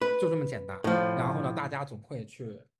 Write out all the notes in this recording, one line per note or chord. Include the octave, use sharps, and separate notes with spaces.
B4
A2 F3